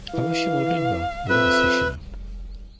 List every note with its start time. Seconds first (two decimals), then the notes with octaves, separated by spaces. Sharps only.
0.14 E3 F5
1.29 F2 B4 E5